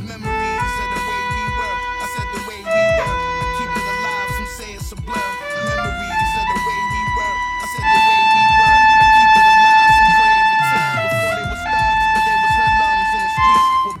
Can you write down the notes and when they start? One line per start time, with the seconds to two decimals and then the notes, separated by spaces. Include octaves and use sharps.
0.24 A4
0.58 B4
2.66 E5
3.01 B4
3.70 B4
5.09 B4
5.43 D5
5.78 F5
6.13 A5
6.47 B5
7.85 A5
10.61 F5
10.97 E5
11.31 F5
11.65 A5
13.39 C6